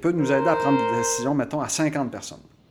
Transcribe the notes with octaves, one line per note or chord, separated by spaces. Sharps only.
A#4 C5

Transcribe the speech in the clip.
peut nous aider à prendre des décisions, mettons, à 50 personnes,